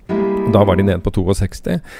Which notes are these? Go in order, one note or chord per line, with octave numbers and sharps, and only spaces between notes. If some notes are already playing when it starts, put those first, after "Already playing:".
G3 G#3 A#3 E4 G#4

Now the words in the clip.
Da var de nede på 62.